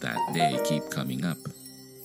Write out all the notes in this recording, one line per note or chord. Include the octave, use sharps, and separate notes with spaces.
A#5
G#5
F5
D#4 A#4 D5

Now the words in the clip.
that day keep coming up.